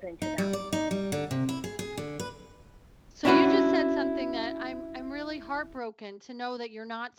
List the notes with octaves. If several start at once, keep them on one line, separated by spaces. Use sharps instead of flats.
D#4
G3
D5
D#4
G3
D3
C3
E4
G#4
G#4
D3
B4
C#4 D4 E4 F#4 B4